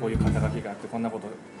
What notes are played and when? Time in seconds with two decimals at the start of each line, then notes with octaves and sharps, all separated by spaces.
0.14 D3
0.20 E2
0.27 D3